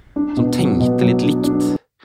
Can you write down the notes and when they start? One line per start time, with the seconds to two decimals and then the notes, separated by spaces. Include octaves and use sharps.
0.16 D4
0.37 B2
0.59 F#3
0.80 B2
1.01 F#3
1.23 D4
1.44 D4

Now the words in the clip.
som tenkte litt likt